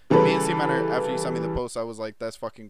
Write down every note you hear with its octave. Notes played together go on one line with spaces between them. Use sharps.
C#3 E3 G3 A4 B4